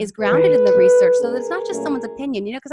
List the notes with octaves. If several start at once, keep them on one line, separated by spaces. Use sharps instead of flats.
E2 B2 G#3 A4 B4
D3 F3 A3
B2 G#3 C#4 G#4 A#4
A#2 F#3 A3 C#4